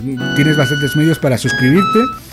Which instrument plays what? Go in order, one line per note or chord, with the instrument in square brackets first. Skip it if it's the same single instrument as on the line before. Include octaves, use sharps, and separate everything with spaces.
[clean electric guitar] C#3 F#3 B3 E4 G#4 [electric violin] F#6
[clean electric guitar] C#2 B2 A#3 C#4 G#4 [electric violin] G#6
[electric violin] E6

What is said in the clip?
tienes bastantes medios para suscribirte,